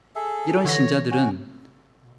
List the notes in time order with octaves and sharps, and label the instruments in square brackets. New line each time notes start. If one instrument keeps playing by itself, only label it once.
[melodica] G#4 A4 E5
[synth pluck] D3 E3 A#6 [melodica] C#5
[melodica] C#4 F#4